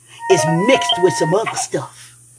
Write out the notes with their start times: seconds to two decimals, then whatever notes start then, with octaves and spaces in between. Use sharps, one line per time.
0.21 A#5
0.30 F5
0.38 D#5
0.47 F#5
0.56 B5
0.75 F5
0.92 F5 A#5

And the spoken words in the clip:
is mixed with some other stuff.